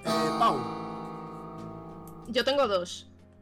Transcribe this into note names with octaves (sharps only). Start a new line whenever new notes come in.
A1 D#3 E3 D#4 F#4 G5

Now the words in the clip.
Eh, Pau. Yo tengo dos.